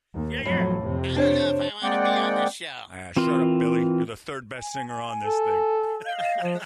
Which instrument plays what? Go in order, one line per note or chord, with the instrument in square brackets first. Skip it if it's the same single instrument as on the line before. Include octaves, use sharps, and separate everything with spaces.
[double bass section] D#2
[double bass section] F2 F#3 [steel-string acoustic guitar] A2
[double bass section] F2 C3
[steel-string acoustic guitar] D4 C5 C#5
[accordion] G#3 A#3 C4 D5 F#5 G5
[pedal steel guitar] E3 C4 F4 A#4 C6
[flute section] G#5
[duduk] A4
[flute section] D#5 F5
[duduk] F3